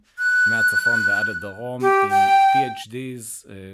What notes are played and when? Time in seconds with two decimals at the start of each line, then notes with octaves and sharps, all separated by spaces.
0.19 F#6
1.81 G4
2.11 G5